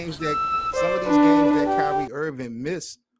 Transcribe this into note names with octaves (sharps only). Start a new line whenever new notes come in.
E6
C5 D5
D4 B4
G4